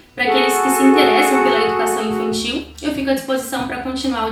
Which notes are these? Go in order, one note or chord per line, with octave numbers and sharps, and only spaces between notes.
F#4 G#4 A4 F#5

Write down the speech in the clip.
Para aqueles que se interessam pela educação infantil, eu fico à disposição para continuar o